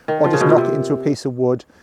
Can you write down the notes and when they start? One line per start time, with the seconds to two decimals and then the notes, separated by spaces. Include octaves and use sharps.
0.08 D#3
0.24 F3
0.33 C#3
0.41 B2
0.49 A#2
0.58 C3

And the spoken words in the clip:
or just knock it into a piece of wood